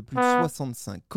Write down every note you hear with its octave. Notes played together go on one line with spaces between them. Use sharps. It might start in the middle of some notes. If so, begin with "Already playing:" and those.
B3